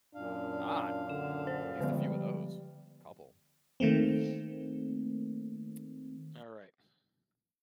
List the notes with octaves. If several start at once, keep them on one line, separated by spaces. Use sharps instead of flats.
F#2 A#2 D4 F5
D3 E7
C5
D3 F3 G3
D#3 A3 A#3 C4